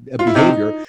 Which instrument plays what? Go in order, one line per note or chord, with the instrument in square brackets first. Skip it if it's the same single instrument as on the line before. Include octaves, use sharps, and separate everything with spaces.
[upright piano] F4
E4
[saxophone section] C3 [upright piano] D#4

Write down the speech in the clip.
behavior.